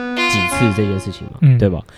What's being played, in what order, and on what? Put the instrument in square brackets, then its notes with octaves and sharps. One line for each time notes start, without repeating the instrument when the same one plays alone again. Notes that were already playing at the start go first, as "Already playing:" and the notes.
Already playing: [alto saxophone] B3
[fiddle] F4
[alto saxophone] C#4